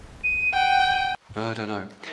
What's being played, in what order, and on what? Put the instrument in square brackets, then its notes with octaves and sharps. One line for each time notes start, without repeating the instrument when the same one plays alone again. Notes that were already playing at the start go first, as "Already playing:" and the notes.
[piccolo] D#7
[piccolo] F#5 [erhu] G5